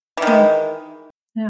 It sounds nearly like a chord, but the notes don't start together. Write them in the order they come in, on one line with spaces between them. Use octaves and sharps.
E3 D#3 G#3